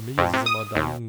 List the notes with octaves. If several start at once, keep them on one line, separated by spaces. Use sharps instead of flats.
F2
C3
D#6
D#2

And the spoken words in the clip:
mich ist es immer dann